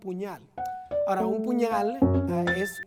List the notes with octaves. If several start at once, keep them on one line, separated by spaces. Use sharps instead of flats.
F#5
D5
A3
F5
F#2
C#4
F3
A6